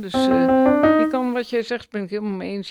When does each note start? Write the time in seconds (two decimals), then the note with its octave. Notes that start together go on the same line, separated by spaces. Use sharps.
0.14 C4
0.31 C4
0.48 C4
0.66 D4
0.83 D#4